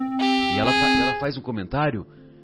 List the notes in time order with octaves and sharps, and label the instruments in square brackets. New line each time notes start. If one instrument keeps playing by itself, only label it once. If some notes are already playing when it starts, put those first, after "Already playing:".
Already playing: [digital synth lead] C4
[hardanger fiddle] G4
G#4